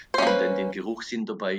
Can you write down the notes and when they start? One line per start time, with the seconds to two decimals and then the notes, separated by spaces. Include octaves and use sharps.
0.14 C5
0.18 C#4
0.23 A#3
0.27 B4